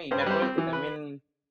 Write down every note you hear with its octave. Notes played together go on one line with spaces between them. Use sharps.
G2 C5
B4
G3 C5
C4
E3
B4